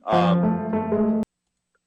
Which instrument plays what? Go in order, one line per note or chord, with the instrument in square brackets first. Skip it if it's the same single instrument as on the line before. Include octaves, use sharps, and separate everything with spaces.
[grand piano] F3
A3
A3
G#3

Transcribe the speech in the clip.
Um,